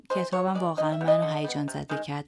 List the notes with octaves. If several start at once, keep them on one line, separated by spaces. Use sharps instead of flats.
E3 G#3 C5
C#3 C#5
E3 G#3 D5
D3 D#5
E5
G3 B3
D#5
D3
G3 B3
C3
D#3 G#3